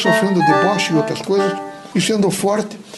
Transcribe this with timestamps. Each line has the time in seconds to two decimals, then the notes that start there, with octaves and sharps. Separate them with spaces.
0.05 A3 A#5
0.40 G#5
0.49 D4 G4 A5
0.93 A3
1.37 D4 G4